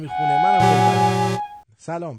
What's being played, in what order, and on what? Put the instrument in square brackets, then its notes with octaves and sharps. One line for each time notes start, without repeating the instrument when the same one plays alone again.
[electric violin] F#5 [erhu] G#5
[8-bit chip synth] A#2 F#3 G4